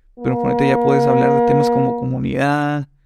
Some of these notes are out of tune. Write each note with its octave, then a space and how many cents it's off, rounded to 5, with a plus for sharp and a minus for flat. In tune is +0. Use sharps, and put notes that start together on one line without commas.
A#3 +35